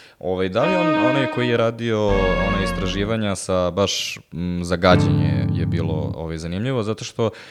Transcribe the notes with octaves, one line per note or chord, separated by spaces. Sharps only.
D#4
F1 F2 A#3 C#5
F2 G#2 D3 A4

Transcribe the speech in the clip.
Ovaj, da li on onaj koji je radio ona istraživanja sa baš m, zagađenje je bilo ovaj, zanimljivo, zato što